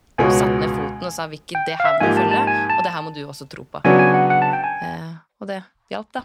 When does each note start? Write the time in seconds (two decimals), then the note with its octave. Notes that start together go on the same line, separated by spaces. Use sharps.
0.18 C#2 B2 G#3 C#4 F#4 G#5
1.55 G5
1.80 F5
1.85 E5
2.00 G#2 F3 A#3 D#4 G4 G#5
2.17 A5
2.31 A5
2.47 G#5
2.70 A5
3.84 C#3 F#3 B3 D4 F#4 G#5
3.99 G#5
4.14 F#5
4.30 F#5
4.42 A5
4.53 G5
4.64 G#5